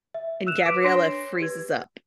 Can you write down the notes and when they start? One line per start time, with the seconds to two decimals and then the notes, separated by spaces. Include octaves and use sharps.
0.14 E5
0.47 E6 F#6 E7 F7
0.66 B4 D6 B6 D7 E7
0.84 D4 C#5 C6 A#6 C7
1.41 G4 B4 G#6